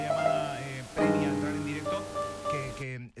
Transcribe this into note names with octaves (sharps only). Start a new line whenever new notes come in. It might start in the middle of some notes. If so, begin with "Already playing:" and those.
Already playing: G2 F5
E5
F5
E5
G2 D#3 G#3 D#5
D5
D5
D5